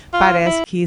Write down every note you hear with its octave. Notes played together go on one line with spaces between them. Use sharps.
F4
E4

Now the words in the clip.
parece que